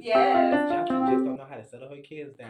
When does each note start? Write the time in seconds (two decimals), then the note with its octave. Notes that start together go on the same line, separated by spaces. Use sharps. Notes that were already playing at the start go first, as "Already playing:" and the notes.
0.15 C4 G4
0.34 F4
0.52 D4
0.70 F4
0.90 C4 F4
1.07 G4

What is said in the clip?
Yes. Jackie just don't know how to settle her kids down.